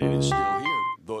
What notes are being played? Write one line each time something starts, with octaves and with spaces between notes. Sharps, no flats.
C#2
G4
C6